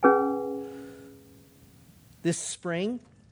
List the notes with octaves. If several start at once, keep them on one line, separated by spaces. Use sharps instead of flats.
C#4 G#4 B4 F#5 G#5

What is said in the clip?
This spring,